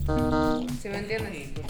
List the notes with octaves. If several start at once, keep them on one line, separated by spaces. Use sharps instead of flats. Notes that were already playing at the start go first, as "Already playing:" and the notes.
Already playing: C#2
D#3
B3
D#3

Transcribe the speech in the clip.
¿Sí me entiendes?